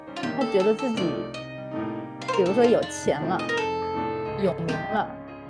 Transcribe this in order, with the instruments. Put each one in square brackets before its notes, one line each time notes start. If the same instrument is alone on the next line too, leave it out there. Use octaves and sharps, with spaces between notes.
[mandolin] F4
[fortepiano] C3 D#3 A#3 D4 [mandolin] G4
[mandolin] A4
A4
A4
[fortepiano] C3 F3 A3 D#4 [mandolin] D5
[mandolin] D#5
[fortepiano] A2 A3 D#4
[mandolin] F5
C5
A#4
[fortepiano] A2 G3 D4 [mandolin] A4
[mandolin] F4
D4
[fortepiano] A2 F3 A3 C4 D#4
[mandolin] D#5
A#4
A4
[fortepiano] A2 A3 D4
[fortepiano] C3 G3 D4 [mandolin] G4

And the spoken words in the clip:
他觉得自己，比如说有钱了，有名了，